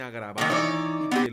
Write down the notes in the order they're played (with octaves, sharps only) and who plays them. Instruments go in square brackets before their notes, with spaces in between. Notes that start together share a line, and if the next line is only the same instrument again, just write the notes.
[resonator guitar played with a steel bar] D#3 F#3 A#3
[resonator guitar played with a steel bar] E3 C#5 [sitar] D#4 D5
[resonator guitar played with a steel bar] B3 C4 G4